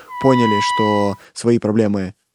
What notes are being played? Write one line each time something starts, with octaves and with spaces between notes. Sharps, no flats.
B5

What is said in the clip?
поняли, что свои проблемы